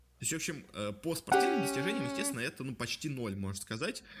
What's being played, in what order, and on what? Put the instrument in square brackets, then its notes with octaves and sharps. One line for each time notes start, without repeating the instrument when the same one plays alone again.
[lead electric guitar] C#4 [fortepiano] G4 F#5